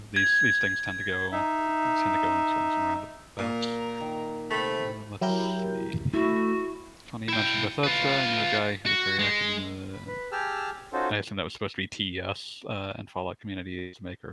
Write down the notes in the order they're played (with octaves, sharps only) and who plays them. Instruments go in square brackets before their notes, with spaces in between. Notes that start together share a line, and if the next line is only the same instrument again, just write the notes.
[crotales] G#6
[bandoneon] D#4 E5
[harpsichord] A#2 [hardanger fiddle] A#4
[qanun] D#3
[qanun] C3 [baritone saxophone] A3 [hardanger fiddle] B5
[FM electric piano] F#3 E4 G4 A#4 G6
[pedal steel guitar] A3 [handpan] E4 [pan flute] F#4
[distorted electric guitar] E4 G5
F4 B4
F#4
G#3
[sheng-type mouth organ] B5
B4
G4 G#4 G5 A5 E6 F6
C#4 D#4 F4 F#4 A4 C5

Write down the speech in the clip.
these these things tend to go tend to go in swings and roundabouts. Uh, let's see. Funny you mentioned Bethesda. I knew a guy who was very active in the. I assume that was supposed to be TES uh, and Fallout community as a maker